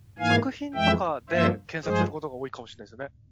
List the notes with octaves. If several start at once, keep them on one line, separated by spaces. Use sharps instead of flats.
G#2 E3 A#3 F5 G#5
F2 E3 G#3 E5 G5
G2 F3 A#3 C5 E5
G2 F3 G#3 G#4 C5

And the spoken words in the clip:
作品とかで検索することが多いかもしれないですよね。